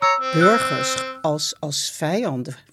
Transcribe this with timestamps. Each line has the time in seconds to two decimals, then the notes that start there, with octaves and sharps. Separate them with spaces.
0.02 C#5 A#5 E6
0.21 C4
0.41 E6 F#6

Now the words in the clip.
burgers als, als vijanden